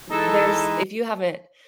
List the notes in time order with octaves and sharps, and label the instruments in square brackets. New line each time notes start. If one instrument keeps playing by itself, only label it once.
[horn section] E3 G#3 D#4 A4